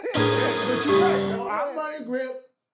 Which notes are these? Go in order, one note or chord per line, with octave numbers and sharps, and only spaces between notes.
A2 C#4 D4 G#4 A#4 B4 D#6 G#6
G2 C#3 G4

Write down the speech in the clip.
Yeah, but you're right though. I'm money grip,